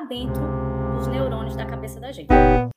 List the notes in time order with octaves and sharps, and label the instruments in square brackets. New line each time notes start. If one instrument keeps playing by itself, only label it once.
[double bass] C#2 C3
[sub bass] F#1 [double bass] A#2 [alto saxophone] B3 [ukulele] D#4 G4 C#5